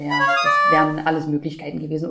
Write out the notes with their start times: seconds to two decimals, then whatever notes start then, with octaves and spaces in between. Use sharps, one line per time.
0.11 B5
0.19 C#5
0.28 F5
0.36 D#6
0.45 D5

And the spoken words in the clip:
wäre. Das wären alles Möglichkeiten gewesen.